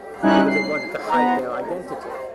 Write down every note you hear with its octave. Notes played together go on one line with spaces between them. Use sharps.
G3 C#4 D#4 E4 G#5 F#6
C7
B3 A#5